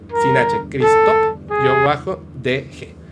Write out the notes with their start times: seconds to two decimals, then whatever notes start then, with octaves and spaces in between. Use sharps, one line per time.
0.12 A#4
0.82 A4
1.51 G#4